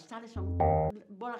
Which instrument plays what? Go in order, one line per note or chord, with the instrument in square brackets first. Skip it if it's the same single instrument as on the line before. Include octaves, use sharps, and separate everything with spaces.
[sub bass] F2
[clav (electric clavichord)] D#2 [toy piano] G5